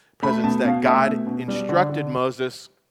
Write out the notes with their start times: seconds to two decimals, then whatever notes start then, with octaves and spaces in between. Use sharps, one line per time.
0.23 A3 B5
0.44 B2 A5
0.64 B2 F5
0.85 A3 E5
1.06 B2
1.27 B2
1.48 G3
1.69 D3
1.90 D3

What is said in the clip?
presence, that God instructed Moses